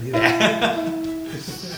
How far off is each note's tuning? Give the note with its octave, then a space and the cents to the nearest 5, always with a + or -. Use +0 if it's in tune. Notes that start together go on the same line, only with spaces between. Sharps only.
E4 +40
E4 -30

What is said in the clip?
la idea.